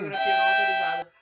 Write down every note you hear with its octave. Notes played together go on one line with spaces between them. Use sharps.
E5 G5